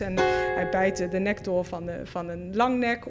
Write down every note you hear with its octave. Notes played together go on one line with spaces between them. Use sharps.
F#4 G#4 C5